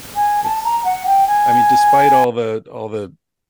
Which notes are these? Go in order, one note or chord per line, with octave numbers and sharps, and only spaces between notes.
G#5
A5
A#5
F#5
G5
G#5